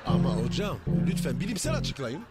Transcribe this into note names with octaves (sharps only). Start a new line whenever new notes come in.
F1 F2 D3 F3
F1 F2 D3 F3
F1 F2 C3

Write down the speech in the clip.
Ama hocam lütfen bilimsel açıklayın.